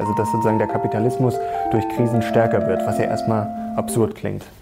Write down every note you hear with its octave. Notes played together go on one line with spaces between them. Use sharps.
A#5
A3 C6
A#5
E4
A5
G4 F5
G4
A4 F5
G5
E4
A5
A3 D5
F5
A3 E5
D5
F4 E5
F5
C4 E5
F5
A3
A3
G4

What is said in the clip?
Also dass sozusagen der Kapitalismus durch Krisen stärker wird, was ja erstmal absurd klingt.